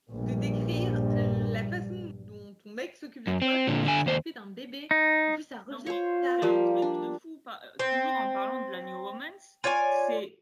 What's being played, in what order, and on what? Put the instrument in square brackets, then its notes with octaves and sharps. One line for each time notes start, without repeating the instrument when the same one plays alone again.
[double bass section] A#1 G2 G3
[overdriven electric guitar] F#2
C4
A#2 D3
D3 G#5
D#2 C5
[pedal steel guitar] D#4
[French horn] F4 [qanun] C5 C#5
[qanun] F3 G3 A#3
D4
[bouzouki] C4
F4 C#5 D5 G#5